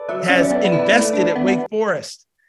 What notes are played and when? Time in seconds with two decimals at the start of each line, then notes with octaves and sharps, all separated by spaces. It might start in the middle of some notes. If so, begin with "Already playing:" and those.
Already playing: A4 B4 D5
0.09 F#3 E5
0.20 E5
0.29 C#4 D5
0.40 D5
0.50 B3 D5
0.65 B4
0.72 E4
0.79 B4
0.93 A3
1.13 D4
1.36 B3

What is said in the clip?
has invested at Wake Forest